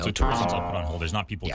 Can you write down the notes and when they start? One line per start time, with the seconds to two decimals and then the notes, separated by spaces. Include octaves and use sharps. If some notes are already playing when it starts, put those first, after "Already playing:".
0.22 C3
0.32 A#2
0.41 F2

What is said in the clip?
no so tourism. tourism's all put on hold. There's not people Yeah.